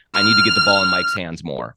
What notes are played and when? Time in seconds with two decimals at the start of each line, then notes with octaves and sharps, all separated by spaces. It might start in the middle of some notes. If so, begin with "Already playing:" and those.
0.14 F6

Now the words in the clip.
I need to get the ball in Mike's hands more.